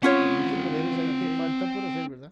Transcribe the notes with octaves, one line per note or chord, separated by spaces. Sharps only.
C4 C#4 F4 C#5 F#5